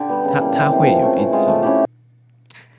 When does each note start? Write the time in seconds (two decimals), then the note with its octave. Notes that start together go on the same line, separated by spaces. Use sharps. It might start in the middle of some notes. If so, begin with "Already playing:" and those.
Already playing: D3 G4
0.09 G3 B3
0.25 C#3
0.40 E3 G3 A#3
0.55 C3
0.71 E3 G#3 C4
0.86 F3
1.02 A3 C#4
1.17 E3
1.32 G#3 C4 F4
1.48 A3
1.63 C#4 E4 G4